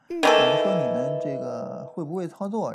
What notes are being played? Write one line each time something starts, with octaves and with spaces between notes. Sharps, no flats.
D#3 E3 A4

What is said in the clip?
嗯啊，说你们这个会不会操作？